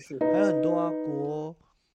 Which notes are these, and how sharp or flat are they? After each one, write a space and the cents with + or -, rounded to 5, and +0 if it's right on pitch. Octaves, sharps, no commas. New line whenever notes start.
D#4 +0 B4 +0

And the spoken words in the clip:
还有很多啊，国。